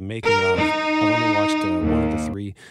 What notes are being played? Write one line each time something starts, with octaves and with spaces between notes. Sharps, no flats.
A#4
D#4
D#2